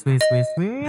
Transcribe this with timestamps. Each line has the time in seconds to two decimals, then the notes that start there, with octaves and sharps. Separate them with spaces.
0.21 D#5